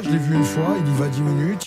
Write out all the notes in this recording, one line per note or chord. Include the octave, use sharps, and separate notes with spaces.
D3
G2
G2
G2
F3